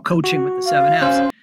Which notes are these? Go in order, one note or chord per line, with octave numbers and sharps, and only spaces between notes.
F#4
F5
C#4 C5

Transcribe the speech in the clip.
coaching with the seven F's,